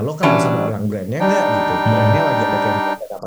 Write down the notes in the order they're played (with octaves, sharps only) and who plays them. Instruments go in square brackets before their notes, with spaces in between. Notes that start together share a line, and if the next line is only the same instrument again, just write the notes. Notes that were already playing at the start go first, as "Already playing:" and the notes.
[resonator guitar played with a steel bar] E3 F#3 G3 C#4 D4
[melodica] G3 D4 D#4 G5